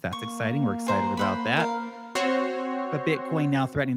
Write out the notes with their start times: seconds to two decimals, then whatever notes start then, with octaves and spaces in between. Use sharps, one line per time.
0.13 A#3 C#6
0.87 G#4 C5 A#5
1.17 C5 F#5 B5
1.57 A#4 F5
2.15 C4 F#4 C5 C#5